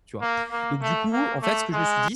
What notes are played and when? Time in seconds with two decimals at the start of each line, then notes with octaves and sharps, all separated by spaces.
0.22 A#3
0.52 A#3
0.82 A3
1.13 A#3
1.43 A3
1.73 G#3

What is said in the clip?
tu vois. Donc du coup, en fait, ce que je me suis dit,